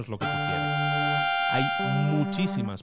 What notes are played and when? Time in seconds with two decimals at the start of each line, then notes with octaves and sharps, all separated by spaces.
0.21 D3 F5 G5
1.79 G3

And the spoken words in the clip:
es lo que tú quieres. Hay muchísimas